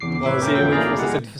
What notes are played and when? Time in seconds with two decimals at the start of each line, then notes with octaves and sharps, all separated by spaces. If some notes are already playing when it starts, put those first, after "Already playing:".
0.01 E2 D6 C7
0.25 B4 C#5 E5 D6
0.42 A3 C#4 A#4 G5
0.55 E2 D3 F3 F#3 C4 G5
0.71 A#3 E4 G#4 D5 F5 A#5
0.99 G3 G#3 F#5